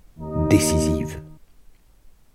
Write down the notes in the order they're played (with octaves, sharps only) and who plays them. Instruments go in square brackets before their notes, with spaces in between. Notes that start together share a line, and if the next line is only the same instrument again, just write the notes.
[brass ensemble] D#2 D#4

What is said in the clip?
décisive.